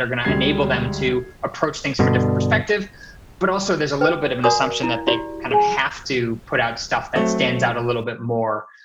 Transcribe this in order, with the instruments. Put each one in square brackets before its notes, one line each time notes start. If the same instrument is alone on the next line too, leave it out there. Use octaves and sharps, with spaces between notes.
[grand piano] D2 G3 G#3 G#6 C7
[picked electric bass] G2 B2 D3
[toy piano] B4 G5
F#4 A#4 D5 G#5 D6 D#6
E4
E4 F#4 G4 D5
G#4 G#5
[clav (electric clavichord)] F#3 C4 [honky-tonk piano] A3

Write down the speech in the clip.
are going to enable them to approach things from a different perspective. But also, there's a little bit of an assumption that they kind of have to put out stuff that stands out a little bit more